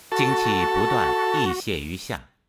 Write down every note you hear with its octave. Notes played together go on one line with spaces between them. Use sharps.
F#4 A4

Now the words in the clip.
精气不断溢泄于下，